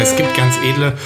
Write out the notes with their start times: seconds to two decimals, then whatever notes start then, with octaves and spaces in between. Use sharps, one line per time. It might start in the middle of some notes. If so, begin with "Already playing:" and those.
Already playing: C4
0.24 E4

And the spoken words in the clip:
Es gibt ganz edle.